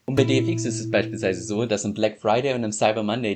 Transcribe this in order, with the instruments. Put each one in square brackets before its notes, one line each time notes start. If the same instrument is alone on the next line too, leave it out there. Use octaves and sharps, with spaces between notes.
[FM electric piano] A#2 [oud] E4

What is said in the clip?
Und bei DFX ist es beispielsweise so, dass am Black Friday und am Cyber Monday